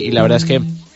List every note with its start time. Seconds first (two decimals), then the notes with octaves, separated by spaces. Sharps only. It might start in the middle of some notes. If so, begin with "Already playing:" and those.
Already playing: G#4
0.18 E3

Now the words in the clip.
y la verdad es que